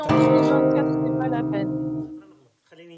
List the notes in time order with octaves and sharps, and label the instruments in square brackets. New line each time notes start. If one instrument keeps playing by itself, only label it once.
[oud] D2 C3 D#3